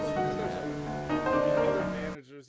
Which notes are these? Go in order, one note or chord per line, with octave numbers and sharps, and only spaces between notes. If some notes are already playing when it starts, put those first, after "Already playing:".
Already playing: G2 D3 A3 D#4 A4 D#5
G2 F#4 F#5
D2
D3
D2
D#2 D#4 D#5
C5
D3 D4 D5
D#2 A#3 A#4
F#2